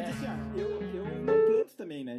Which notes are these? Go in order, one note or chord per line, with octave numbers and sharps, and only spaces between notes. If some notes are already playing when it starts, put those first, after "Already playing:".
Already playing: B1 A3
C#3
D#2
G#4
F#3
D#3
G#4 A4